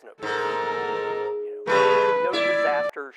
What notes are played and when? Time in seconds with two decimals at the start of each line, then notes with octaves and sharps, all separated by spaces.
0.23 G#2 A4 A#4
1.67 C#3 G3 A3 B4
2.33 E4 D5